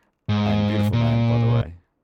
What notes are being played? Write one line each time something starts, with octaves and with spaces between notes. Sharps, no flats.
G#2
A#2